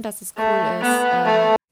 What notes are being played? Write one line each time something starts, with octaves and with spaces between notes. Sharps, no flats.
A3
B3
A3